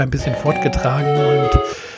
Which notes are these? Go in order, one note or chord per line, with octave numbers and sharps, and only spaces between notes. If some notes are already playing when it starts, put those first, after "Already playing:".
G2 F3 G#3 D#5
F#3 C#4 G5
D#5
A4 F#5
E4 F#4 C#5
G#4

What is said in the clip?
ein bisschen fortgetragen und